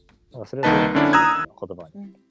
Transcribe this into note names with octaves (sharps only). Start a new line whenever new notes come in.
C2 D#3 A#3 D#4 B4 A5
D3 C#4 D4 E4
A#5 D#6 E6 F#6 G#6